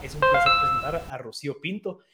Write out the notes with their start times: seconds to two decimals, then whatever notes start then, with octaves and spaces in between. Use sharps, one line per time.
0.22 C5
0.34 F5
0.46 E6